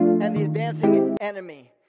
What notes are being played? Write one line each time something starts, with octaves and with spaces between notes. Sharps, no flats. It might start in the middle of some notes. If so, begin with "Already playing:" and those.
Already playing: F3 A3 D4 F4
D#3
G#3 C4 E4 G4